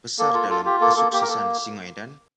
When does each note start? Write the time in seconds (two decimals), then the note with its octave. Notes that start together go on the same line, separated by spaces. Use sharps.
0.19 A#3 A4
0.34 F4 A4
0.50 F4 A4
0.65 F4 G4
0.81 A#3 A4
0.96 A#3 A4
1.12 A#3 G4
1.21 A#4
1.28 A#3 A4